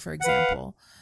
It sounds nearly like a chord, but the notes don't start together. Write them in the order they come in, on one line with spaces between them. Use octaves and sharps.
F#5 B4 F5